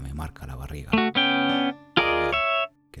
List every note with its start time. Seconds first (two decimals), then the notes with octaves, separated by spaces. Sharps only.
0.93 A3 F#4
1.15 B3 C#4 G5
1.97 F4 G#4 A#4 D5 D#5
2.33 C#5 E5